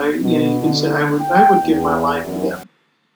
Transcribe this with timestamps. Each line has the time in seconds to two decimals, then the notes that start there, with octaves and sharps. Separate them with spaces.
0.23 B2
0.62 D3
1.21 G5
1.62 E2
2.24 F#2